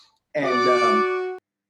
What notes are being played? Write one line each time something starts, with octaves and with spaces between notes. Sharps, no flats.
F#4 D5 D6